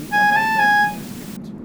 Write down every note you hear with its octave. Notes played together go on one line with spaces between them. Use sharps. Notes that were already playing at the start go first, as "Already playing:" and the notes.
G#5
G#5
A5
G#5